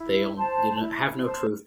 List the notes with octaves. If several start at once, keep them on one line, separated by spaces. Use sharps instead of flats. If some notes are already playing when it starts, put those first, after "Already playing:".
Already playing: E4
C5 A5
E4
C5 A5